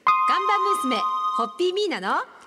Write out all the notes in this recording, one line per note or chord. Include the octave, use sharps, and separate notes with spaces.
C6 D#6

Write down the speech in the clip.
看板娘、ホッピーミーナの、